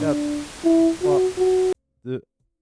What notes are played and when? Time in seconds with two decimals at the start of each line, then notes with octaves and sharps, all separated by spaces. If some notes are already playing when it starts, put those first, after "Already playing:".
Already playing: D4
0.64 E4
1.01 F#4
1.38 F#4